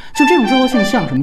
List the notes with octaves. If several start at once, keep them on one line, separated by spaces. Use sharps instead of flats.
A5
G5
D5